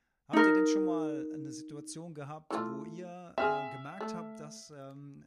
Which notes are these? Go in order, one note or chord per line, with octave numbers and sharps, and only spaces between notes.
D#4 A#4
E3 A3 F4
C4 G#4 E5 F6
A3